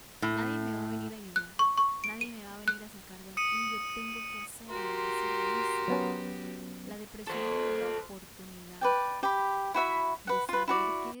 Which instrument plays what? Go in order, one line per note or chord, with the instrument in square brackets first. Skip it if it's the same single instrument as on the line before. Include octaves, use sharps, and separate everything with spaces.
[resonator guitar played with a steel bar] A2
[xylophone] F#6
C#6
C#6
D7
D#7
F#6
[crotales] D#6 C#7 D#7
[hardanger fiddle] F#4 G4 [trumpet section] A#4 C6
[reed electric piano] F#3 B3 C#4
[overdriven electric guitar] A4 C5
[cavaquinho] B4 D5 G5
G4 B5
E4 F#4 E5 B5
B4 F#5
F4 B4
E4 F#4 D5